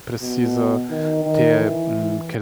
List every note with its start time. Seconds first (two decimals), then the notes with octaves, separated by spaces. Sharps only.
0.22 B2
0.90 D#3
1.24 D#3
1.59 E3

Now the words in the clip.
precisa ter, hum, quer